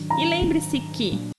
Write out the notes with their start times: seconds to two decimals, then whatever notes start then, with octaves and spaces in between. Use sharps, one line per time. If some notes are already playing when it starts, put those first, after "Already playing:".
Already playing: G#2 D#3 F#3 D4
0.10 A#5
1.12 A#2 F#3 D4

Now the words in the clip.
E lembre-se que